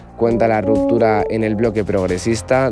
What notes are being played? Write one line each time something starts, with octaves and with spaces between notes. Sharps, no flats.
G3
C#4
A4
G#2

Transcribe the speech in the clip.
cuenta la ruptura en el bloque progresista.